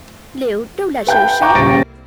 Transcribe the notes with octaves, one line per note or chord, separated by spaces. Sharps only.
B4 G5 G6
G5 A#5 C#6 D6 G6
D#1 C#3 A6 A#6 D7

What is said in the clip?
Liệu đâu là sự sống?